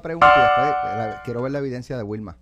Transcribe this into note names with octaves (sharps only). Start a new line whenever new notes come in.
D5 F#5 C6 D6 E6 F6